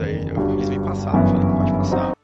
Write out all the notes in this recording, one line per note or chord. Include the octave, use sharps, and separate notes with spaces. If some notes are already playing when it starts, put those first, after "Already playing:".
Already playing: F#1 E2 D#3
G1 G2 F#3
G1 F#2 E3 B3 E4
F#3 C4 D#4 F#4